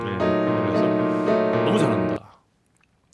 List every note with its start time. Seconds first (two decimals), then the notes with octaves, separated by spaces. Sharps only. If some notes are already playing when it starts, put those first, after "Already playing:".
Already playing: A#2
0.20 F#3 A3 D#4
0.47 A#2
0.73 F#3 A3 D#4
0.99 A#2
1.26 F#3 A3 D#4
1.53 A#2
1.80 F#3 A3 D#4